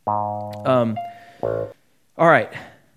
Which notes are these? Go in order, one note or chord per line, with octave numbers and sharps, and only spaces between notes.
G#2
F5
A1